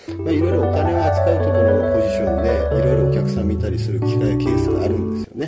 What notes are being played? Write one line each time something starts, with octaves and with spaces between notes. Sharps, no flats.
F#2 E4
E4 G4
F#2 F#4 A4
G4 B4
B3 B4 D5
D5 F#5
E2 E5 G5
F#5 A5
F#2 E5 G5
D5 F#5
F#2 C#5 E5
B4 D5
B3 A4 C#5
A4 C#5
B3
B4 D5
C#2 C#5 E5
G3
D2 D5 F#5
C#5 E5
D2 B4 D5
B4 D5
C#3 A4 C#5
C#3 F#4 A4
G3
E2
A2
A2
B2 D4 F#4
B1
F#2 E4 G4
G1 F#4 A4
A3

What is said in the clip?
まあいろいろお金を扱うところのポジションで、いろいろお客さん見たりする機会、ケースがあるんですよね。